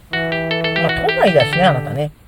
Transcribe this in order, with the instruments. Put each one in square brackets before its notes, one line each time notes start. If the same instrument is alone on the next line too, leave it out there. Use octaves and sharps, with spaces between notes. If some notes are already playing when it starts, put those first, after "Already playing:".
[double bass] E3 [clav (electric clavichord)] F#4
[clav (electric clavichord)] G4
A4
A4
G4
F#4
G4
[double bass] D3 [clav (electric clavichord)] G4
[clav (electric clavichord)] A4
G4